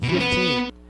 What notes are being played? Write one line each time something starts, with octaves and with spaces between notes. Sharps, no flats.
B2
E3
C#4
B3